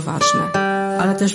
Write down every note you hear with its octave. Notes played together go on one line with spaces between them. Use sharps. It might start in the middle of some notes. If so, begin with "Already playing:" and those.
D5
G3